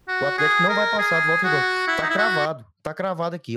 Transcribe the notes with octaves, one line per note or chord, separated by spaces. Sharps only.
F#4
G#4
A#4
G#4
F#4
E4
D#4
E4
F#4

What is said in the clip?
O Atlético não vai passar do Volta Redonda. Tá cravado, tá cravado aqui.